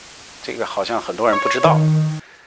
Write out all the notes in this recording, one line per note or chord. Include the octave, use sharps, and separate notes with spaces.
C#5
D#3